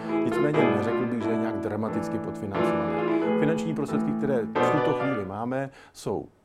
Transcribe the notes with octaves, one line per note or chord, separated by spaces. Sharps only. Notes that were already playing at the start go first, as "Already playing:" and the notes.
Already playing: A2 E3 A3
E4 G#4
F4 A4
B2 A3 D4 E4 G#4
F4
B2 A3 D4 E4
E3 A3 D4
E3 A3 D4 F4
G#4
F4
E4 G#4
A2 E3 A3 G#4 B4
A2 E3 A3
B2 B3 D4 A4 C5
B4 D5
D5 F5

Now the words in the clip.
Nicméně neřekl bych, že je nějak dramaticky podfinancované. Finanční prostředky, které v tuto chvíli máme, jsou